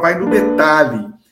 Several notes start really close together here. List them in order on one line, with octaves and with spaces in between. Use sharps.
A#3 D4 B4